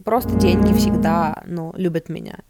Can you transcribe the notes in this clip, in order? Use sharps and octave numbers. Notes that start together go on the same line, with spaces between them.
A#1 F#2 A#2 G#3 A#3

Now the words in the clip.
Просто деньги всегда, ну, любят меня.